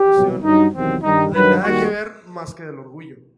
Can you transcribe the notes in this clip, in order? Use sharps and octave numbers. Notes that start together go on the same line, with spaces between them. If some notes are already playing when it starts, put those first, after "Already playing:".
Already playing: G4
C2 B2 F#3
G2 F#3 D#4
E2 C3 D#3 F#3 C4
G2 D#3 G3 D#4
G2 D#3 F#3 B4
D#2 D#3 G3 F#4